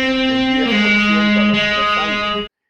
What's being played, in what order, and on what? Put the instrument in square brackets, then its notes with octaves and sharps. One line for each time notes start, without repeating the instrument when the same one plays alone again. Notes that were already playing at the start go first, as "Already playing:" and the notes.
Already playing: [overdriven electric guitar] C4
A#3
G#3
G#3